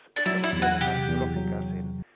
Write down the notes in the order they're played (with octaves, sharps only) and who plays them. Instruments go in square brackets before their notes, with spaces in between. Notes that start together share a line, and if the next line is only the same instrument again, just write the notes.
[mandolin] D4
[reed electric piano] F#3 [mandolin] E4
[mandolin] E4
[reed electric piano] E2
[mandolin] F#4
[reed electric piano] C3 [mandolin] G4
[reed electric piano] E2
F#3